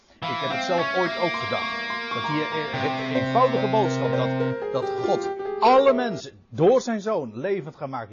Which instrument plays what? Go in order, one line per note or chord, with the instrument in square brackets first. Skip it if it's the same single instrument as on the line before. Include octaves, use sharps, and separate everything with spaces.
[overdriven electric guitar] E3 [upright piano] F5
[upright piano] E5
[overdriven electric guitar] C4 [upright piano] F5
[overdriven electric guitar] C#4 [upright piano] E5
[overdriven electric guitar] A#3 [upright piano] E5
[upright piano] C6
C#6
C6
C#6
A#5
C6
A#5
[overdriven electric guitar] C3 [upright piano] G5
[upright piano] C5
C5
A#4
A#4
C5
A#4
G#4
G4
G4
F4
G4
G4
G#4
A#4
E5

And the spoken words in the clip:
ik heb het zelf ooit ook gedacht. Dat die eenvoudige boodschap, dat, dat God alle mensen door zijn zoon levend gaat maken.